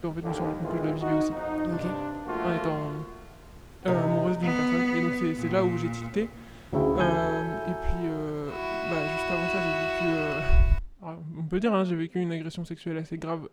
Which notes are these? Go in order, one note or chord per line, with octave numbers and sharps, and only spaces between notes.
D#2 D3 G4
A#2 D#3 E3 G#3 C4 F4
D#4 F#4
F2 D#4
G2 C3 D4
F3 A3 A#3 F4 F#4
C3 D#4
B3
A#2
D2 C#3 F#3 E4 G5
A4 G#5 G6
E4 F#4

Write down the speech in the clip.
qu'en fait, je me suis rendu compte que je la vivais aussi, ok. en étant euh, amoureuse d'une personne. Et donc, c'est là où j'ai tilté. Et puis, bah, juste avant ça, j'ai vécu. Euh, on peut dire, hein, j'ai vécu une agression sexuelle assez grave.